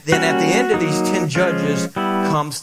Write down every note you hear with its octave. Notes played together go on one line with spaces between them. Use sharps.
G3 A#3 C#4 F#4
F#3 A#3 D#4
F3 G#3 C#4 F4
G3 B3 E4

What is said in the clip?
then at the end of these 10 judges comes